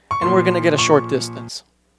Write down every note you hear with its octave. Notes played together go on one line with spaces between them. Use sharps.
C#6
A#2 F3 A#3 C6
C#6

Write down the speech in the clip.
and we're going to get a short distance.